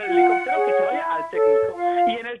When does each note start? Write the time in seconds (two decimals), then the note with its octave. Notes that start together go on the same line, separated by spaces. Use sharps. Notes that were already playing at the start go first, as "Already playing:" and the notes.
Already playing: F#5
0.08 F4
0.50 G#4 C#5
0.91 E4
1.33 A4 C#5
1.73 F4 F5
1.94 F5